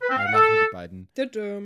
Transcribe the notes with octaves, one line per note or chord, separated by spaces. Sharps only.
B4
C4
F5
F#5
A4